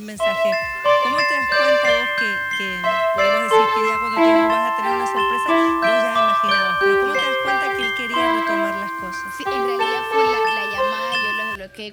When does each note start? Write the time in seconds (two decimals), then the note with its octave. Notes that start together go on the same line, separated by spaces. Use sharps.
0.20 E5 C6
0.52 A6 C7 E7
0.86 D5 C6
1.18 A6 C7 E7
1.52 D5 G6
1.85 C7 G7
2.18 G6
2.51 C7 G7
2.84 E5 C6
3.18 D5 E6 C7 E7
3.51 A4 C6
3.84 E6 C7 E7
4.16 E4 A5
4.50 C6 A6 E7 G7
4.82 G4 A5
5.17 C6 A6 E7 G7
5.48 E4 D6
5.82 E5 G6 D7 G7
6.15 E5 D6
6.49 D5 G6 D7 G7
6.81 G4 G6
7.14 C5 C7 G7
7.47 G4 G6
7.81 C7 G7
8.14 E4 C6
8.47 G6 D7
8.80 C6
9.13 G6 D7
9.46 G4 D6
9.79 A4 A6 E7 G7
10.12 A4 D6
10.45 A6 E7 G7
10.78 C5 C6
11.12 A6 E7 G7